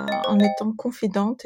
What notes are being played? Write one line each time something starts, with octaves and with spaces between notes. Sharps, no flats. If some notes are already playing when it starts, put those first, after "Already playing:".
Already playing: F6
D#5 G5
C5
D#5 G5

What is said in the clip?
en étant confidente.